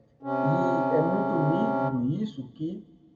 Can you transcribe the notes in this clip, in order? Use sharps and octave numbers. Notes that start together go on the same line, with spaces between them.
C3 C#4